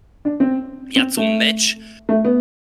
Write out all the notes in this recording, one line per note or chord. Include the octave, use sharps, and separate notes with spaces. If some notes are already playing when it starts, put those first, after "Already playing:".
D4
C4
C4
A3
A3
B3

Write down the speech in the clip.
Ja, zum Match.